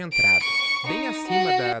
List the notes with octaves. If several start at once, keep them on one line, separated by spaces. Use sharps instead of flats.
D7
C#6
D#4
F#4